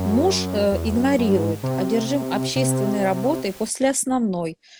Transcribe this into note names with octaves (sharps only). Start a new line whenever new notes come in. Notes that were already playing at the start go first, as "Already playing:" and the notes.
Already playing: F#2
E2
F#2
F#2
G2
G#2
C3
C3